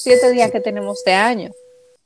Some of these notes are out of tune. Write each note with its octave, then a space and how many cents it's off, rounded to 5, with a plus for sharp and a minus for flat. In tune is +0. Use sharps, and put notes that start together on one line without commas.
B4 +15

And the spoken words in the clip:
siete días que tenemos de año,